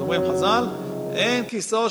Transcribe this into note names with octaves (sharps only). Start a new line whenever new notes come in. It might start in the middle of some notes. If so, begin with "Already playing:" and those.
Already playing: F#1 F2 D#3 F#3
C#2 C3 F3 G#3 D#4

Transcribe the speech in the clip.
אומרים חז"ל, אין כיסאו